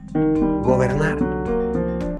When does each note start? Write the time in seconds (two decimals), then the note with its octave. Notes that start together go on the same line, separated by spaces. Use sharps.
0.15 D#3
0.42 G3
0.68 G3
0.95 D3
1.21 F#3
1.47 A#3
1.75 F3
2.01 D4